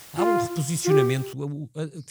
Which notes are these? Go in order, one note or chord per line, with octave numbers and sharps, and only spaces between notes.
F4
F4
G4